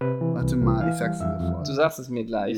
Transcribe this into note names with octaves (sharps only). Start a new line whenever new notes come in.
C3 B4
E3
C2
C2
E3 F5
G3
F2 E5
F2
D3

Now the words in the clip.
Warte mal, ich sag's dir sofort. du sagst es mir gleich.